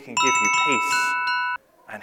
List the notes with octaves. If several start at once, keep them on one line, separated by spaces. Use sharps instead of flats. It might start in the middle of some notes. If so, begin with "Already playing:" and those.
B5 E6 E7
C#7
E7
C#7
B5 E6 E7
E7
B5 F#6 E7
B5 F#6